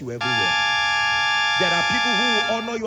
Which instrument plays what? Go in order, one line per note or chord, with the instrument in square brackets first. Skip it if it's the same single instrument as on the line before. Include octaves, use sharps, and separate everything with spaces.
[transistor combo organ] F5 G#5 A5 D6